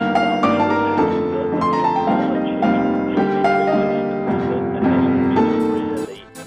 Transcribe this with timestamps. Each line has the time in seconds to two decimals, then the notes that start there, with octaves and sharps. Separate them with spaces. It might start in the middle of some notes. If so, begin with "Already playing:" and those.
Already playing: G1 G2 D#3 A#3 F5 F6
0.15 F5 F6
0.43 G1 G2 D#3 A#3 D5 D6
0.59 A5
0.70 A#4 A#5
0.97 F2 D3 A3 A4 A5
1.52 F2 D3 A3
1.61 C6
1.73 A#5
1.84 A5
1.96 G5
2.07 F1 D#2 D#3 G3 C4 F5
2.35 D#5
2.62 F1 D#2 D#3 G3 C4 F5
3.17 D#2 D3 G3 A#3 G4 G5
3.44 F5
3.67 D#5
3.72 D#2 D3 G3 A#3 F5
4.27 G1 F2 C3 G3
4.82 G1 F2 C3 G3
5.36 D#2 D#3 A#3 A4 A5